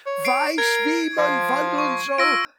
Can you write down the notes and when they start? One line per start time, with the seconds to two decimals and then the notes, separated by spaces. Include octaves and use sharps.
0.06 C#5
0.25 C7 D7
0.58 A#4 G#6
1.18 F3
1.78 C#6
2.18 F4 E6 A#6 D7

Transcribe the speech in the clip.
weiß, wie man wandeln soll